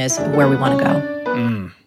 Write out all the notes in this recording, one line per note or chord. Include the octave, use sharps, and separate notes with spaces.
E4
E2 C#3 F#3 A3 D4
A4
B3 B4
C#4 C#5
D4 D5
B3 B4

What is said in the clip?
is where we want to go. Mm,